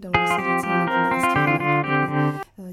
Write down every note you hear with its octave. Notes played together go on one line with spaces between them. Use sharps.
F3 G#4
F4
C4 G4
F3 G4
C4 A#4
C4
F4
D3 G4
F4
D3 F4
C4 G4
D3